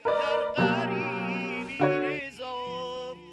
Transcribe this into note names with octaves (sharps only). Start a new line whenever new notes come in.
A#4 B4 D5 D#5
B2 F#3 A#3 G4
D3 F#4 C#5